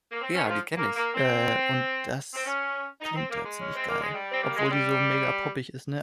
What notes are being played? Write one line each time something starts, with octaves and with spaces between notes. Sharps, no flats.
A#3
C4
C#4
D#3
F3
A#3
A#3
C4
C4
C#4
D#4
C4
A#3
G#3
C#4
C4
A#3
G#3
G3
C4
A#3
G#3
G3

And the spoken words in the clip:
Ja, die kenne ich. Äh, und das klingt da ziemlich geil. obwohl die so mega poppig ist, ne?